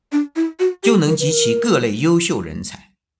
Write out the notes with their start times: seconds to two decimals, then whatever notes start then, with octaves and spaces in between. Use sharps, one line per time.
0.12 D4
0.36 E4
0.60 F#4
0.83 G4
1.07 A#4
1.20 B4
1.31 A#4